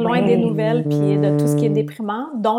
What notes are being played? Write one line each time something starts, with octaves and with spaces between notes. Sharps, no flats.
E3
D#3
D3